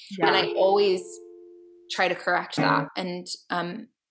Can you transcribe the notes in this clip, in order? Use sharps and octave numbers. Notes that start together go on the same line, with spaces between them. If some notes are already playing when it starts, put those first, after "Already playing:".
F4 G#4 A4
D3 D#3 A#3 C#4 D#4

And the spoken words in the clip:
Yeah. and i always try to correct that and um,